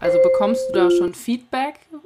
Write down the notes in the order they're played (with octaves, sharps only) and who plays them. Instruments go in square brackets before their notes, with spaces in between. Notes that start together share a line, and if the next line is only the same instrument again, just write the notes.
[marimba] C5
F4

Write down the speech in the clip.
Also bekommst du da schon Feedback